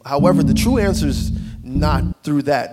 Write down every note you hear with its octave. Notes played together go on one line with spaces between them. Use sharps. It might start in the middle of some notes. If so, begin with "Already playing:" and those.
D#3 G3 C#4
E1 A#1 A3
A#1 F2 E3 D4